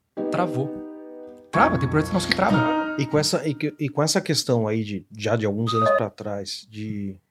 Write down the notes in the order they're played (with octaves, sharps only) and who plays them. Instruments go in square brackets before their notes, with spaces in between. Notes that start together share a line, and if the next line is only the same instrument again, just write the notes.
[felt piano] B3 D#4 G4
[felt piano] B1 F2 G#6 [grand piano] C#6
[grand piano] D#4 A#5 F6
[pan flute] D#6
[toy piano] C#5 D#5